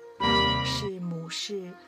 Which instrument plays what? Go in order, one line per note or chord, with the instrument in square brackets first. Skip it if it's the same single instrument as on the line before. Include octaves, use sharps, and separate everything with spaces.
[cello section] D#2 C3 [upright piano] G3 A#3 [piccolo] B5